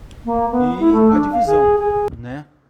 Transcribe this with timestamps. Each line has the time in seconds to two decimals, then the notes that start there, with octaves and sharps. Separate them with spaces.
0.25 A#3
0.51 B3
0.79 E4
0.92 A3
1.12 D4
1.32 F5
1.46 G#4
1.78 G#4